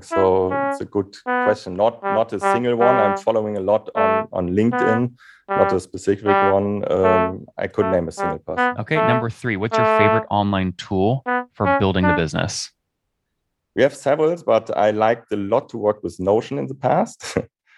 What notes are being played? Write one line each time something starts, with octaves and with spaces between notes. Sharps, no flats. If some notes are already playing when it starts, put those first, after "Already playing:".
E4
C#4
B3
G3
G3
G3
A3
B3
G3
G3
A3
A3
G3
B3
A3
A3
B3
C#4
D4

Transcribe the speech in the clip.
So it's a good question. Not not a single one. I'm following a lot on on LinkedIn. Not a specific one. Um, I could name a single person. Okay. Number three, what's your favorite online tool for building the business? We have several, but I liked a lot to work with Notion in the past.